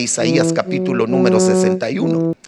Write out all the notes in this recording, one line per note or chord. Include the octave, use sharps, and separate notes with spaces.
E3
F#3
F#3
E3